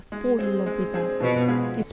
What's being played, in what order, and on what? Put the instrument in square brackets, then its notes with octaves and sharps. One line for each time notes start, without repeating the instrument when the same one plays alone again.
[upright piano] G#3
C4 G#4
G#3
C4 G#4
[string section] B2 [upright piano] F3
[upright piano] G#3 B3 F4 G#4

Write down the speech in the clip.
fall in love with her. His